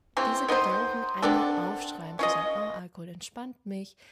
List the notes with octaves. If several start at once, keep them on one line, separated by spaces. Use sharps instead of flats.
C#3 E3 C4
B3 D#4 B4 C5
B3 C4 D4 A4
C#4 F4 D#5